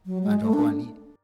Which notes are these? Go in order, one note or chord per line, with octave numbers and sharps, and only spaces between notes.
F#3
G#3
A3
D4